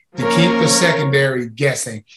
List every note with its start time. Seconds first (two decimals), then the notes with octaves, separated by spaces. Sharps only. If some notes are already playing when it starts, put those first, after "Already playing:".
0.18 F3 A#3 C#4 A#4 C#5